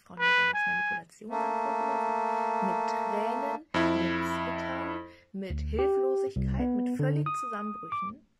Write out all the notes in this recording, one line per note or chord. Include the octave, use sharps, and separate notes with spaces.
B4
G#5
A3 A#3
F2 E4
D2
G4
C2
B3
D3
D#6
D6